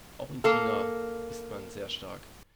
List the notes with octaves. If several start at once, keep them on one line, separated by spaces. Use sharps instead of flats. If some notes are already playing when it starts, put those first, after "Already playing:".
A#3 A4